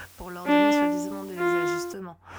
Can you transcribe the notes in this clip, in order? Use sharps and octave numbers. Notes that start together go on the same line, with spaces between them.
D4
F4